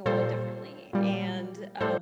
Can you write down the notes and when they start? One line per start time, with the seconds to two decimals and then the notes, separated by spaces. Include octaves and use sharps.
0.06 A#2 G3 A4 C5
0.93 A#2 G3
1.80 A2 G3 A4 C5